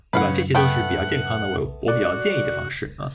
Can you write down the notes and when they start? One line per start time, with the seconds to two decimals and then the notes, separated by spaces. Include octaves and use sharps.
0.13 F#2 C#3 B4 F5 F#5
0.55 A3 B3 F#5 G5
1.88 F#4 D5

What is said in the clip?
对吧？这些都是比较健康的，我我比较建议的方式啊。